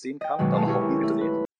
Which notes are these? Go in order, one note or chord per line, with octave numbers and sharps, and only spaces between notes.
D#5 G5
B2 D#3 F#3 G#3
F5 A5
E4 G4 G#4 A#4 C#5
A3
B4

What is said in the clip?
sehen kann, dann nochmal umgedreht.